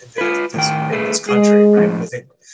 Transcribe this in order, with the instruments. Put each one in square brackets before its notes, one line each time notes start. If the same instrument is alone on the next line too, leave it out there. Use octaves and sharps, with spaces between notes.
[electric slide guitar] F4 B4
A2 D#3 G5
A3 G#4 B4
[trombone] G#3 [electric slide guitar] G#4
[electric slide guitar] A2 F3 B3